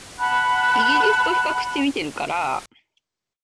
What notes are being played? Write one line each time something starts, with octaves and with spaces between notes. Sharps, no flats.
F#5 A5 B5 F#6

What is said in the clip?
イギリスと比較してみてるから、